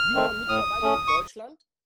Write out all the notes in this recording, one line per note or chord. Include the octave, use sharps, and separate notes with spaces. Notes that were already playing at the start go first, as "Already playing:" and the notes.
Already playing: F6
D#3 A3 C4
A2 D#6
A3 C#4
C#6